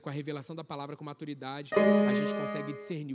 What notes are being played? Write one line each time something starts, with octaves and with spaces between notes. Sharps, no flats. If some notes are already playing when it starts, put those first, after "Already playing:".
G#3 D5 D#5